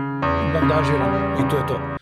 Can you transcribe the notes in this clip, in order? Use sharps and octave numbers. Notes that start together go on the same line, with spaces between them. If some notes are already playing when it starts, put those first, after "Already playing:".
Already playing: C#3
E2
C#3
G3
C#3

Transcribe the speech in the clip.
bandažiram i to je to.